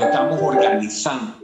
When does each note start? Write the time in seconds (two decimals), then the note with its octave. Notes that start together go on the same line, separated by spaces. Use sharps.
0.02 D4 B4 D5 G5
0.19 E4
0.37 G4
0.55 G4 B4 D5 G5